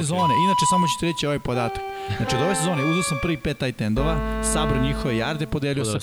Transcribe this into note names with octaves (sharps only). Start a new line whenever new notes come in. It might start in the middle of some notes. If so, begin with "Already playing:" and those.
B5
G4
C4 A4
C#5 D6
G#1 A3